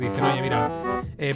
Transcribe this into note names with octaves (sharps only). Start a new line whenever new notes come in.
G2
D3 F#3 C#4 G4
F#3
B3 D4 A4
E3
G3 B3 F#4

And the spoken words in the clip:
dicen, oye, mira, eh,